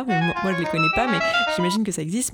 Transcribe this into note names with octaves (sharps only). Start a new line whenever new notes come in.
F#4
G#5
F4
C#5
D#4
E6
G4
C#4
E5
F5
D#4
B5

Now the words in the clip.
Mais moi, moi je les connais pas, mais j'imagine que ça existe.